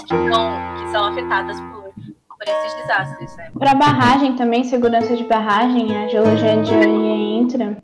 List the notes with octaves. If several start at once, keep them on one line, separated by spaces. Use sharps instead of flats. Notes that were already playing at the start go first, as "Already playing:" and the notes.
F2 A#4
D#4 C#5
F5
A4
B4 G#5
A2 D#3 D#4 A4 D#5
E4 F#4 G#4 A#4 E5